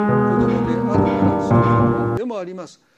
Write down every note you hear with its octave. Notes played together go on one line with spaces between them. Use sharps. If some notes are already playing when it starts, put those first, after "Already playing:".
Already playing: G#3
B2
A#3
A#3
G2
G2
A#2
A#2